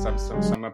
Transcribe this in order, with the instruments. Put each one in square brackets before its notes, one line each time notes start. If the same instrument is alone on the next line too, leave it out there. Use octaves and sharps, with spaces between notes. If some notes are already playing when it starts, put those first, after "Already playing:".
Already playing: [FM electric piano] G1 [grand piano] G3
[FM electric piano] D3 F#3 [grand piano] G#3